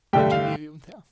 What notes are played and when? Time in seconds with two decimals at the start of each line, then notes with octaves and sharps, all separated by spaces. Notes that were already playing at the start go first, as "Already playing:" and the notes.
0.13 G2 D3 A3 G4 G5
0.32 F5